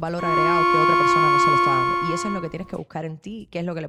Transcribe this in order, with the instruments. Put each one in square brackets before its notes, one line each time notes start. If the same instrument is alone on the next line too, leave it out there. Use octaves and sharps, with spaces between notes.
[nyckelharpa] F4 C#6